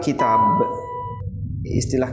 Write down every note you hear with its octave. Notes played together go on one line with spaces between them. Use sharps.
B5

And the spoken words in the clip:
kitab Istilah